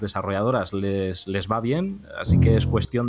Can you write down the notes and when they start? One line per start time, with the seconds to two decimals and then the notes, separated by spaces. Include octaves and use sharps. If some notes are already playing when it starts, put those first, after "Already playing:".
2.27 F1